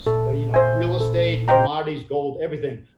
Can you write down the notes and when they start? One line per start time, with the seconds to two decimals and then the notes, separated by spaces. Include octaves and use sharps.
0.06 A#2 A4
0.54 C5 E5 G#5
1.00 A4
1.48 C5 D#5 G5 A#5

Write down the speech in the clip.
you know, real estate, commodities, gold, everything.